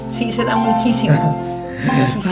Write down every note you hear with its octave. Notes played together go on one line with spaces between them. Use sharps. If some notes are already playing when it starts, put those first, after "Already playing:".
Already playing: C3 A3
F4
C3 C6
A5
G5
A3 F5 A5
C3
F3 F5 A5
F4
C4
D3 G5 C6